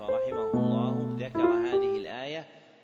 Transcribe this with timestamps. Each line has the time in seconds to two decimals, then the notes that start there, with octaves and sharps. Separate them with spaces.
0.08 C5
0.32 A4
0.53 B2 A3
1.35 E4
1.43 F4
1.72 G4